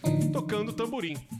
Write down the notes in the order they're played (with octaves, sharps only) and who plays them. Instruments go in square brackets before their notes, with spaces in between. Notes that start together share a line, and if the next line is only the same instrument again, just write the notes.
[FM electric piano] E3 F3 D4 D#4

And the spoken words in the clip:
tocando tamborim.